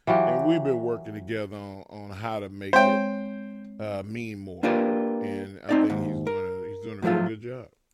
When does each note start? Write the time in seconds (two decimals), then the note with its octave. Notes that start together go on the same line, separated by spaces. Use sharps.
0.07 E3 F#3 F4 G4
2.73 G#3 C4 C5 C#5 G5
4.63 A#3 D4 F4 G4 A#4 B4
5.69 C4 D#4 D5
5.90 D#2 G#2
6.27 A#4
7.02 A2 F3 F#3 A3 F4